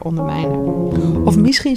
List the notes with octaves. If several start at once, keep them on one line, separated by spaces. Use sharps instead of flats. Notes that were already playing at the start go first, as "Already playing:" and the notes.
C#4
C#3
F3
E2
E2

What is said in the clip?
ondermijnen. Of misschien